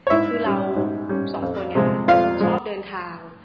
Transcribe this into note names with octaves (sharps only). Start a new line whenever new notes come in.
C#5
G#2 E4 E5
G3 C#4
G#2
G3 C#4
F2
C3 F3 G#3
F2 F4 F5
F3 G#3